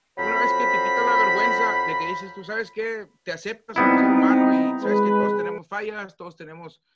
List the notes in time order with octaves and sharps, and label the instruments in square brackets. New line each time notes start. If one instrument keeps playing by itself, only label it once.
[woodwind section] F2 F#3 C5 A#5 B5
[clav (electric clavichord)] G3 B3 E4 [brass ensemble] C4 D#4
[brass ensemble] G#3 B4